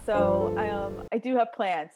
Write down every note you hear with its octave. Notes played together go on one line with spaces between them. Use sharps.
G2 F3 C5
A4